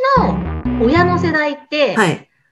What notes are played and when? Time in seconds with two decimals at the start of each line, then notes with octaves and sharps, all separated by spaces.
0.16 C#2 F3 G3
0.45 D#2
0.65 C2 B3
0.95 G2 C3 F3 C4